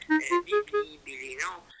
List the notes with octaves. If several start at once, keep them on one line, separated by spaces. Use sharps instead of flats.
D#4
F4
G#4
G#4